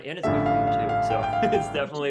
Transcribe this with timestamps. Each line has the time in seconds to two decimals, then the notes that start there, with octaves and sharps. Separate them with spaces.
0.23 A1 G2 D3 F3 A3 E5
0.46 F5
0.67 F5
0.89 F5
1.10 G5
1.23 G5
1.33 F5
1.54 G5